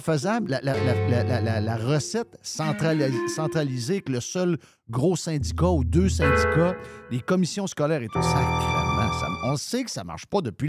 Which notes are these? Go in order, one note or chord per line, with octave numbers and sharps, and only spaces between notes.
F4
G2 F3 G#3 F#4 G#4 A4
G#3
D#4
F4
E2
A3 G#4 B4
E1 D6